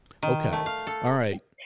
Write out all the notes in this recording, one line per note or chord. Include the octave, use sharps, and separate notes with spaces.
D#3
A3
F5
A4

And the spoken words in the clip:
Okay. All right.